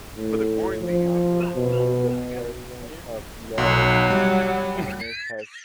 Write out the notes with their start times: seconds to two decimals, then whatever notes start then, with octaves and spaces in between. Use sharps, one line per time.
0.16 A2
0.82 F3
1.56 B2
3.58 B1 F#3
4.10 G3